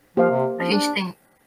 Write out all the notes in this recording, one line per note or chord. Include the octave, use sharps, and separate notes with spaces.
F3 A#3 G4 C5 F5
C3
F3
D4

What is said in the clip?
A gente tem